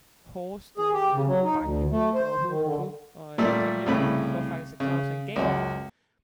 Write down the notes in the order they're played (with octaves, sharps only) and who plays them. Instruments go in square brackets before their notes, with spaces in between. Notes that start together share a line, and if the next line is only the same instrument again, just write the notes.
[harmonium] G#4
G4
C#3
F#3
D#4
D2
A3
C5
D#3
D3
[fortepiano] A#2 G3 A3 E6
C2 A2 C#3 B5
C#3
C#2 F#2 F#4